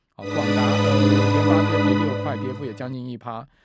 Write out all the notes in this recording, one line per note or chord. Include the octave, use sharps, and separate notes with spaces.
G#2 D4 B4 B5 D#6